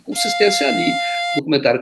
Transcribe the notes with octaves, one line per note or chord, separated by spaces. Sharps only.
F5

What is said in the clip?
consistência ali. O documentário